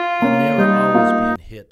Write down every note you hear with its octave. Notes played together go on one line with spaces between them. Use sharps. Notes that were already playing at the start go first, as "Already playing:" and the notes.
Already playing: F4
A#3 C#4
G3 D#4
A#3 F4